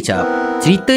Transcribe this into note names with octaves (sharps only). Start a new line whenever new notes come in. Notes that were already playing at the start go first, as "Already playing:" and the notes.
B3 C4 E4 A#4 B4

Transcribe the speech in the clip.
Cap Cerita